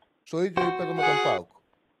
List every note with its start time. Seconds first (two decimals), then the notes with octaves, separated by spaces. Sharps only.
0.57 F#4 C5
0.98 G#4 F#5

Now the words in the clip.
στο ίδιο επίπεδο με τον ΠΑΟΚ.